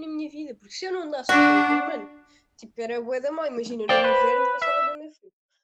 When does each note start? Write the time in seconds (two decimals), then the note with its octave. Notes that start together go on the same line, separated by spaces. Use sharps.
1.29 D4 F#4
3.89 C5 D5 F5 G5
4.04 B4
4.61 E5